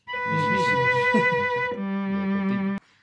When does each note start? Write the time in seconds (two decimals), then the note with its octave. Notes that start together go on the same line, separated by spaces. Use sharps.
0.12 B4
1.77 G3